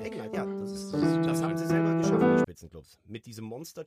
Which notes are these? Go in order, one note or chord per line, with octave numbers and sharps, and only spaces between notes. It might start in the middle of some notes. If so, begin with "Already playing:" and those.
Already playing: A3
G3
D3
E3
E3
G3
A3
B3